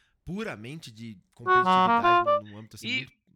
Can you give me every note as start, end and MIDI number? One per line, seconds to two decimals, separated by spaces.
1.47 1.60 66
1.65 1.86 54
1.87 1.98 58
2.03 2.19 65
2.26 2.36 74